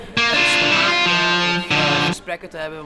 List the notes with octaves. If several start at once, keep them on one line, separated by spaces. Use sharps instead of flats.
A#3
D4 F4
G3 E4
F4
F3
D3 F3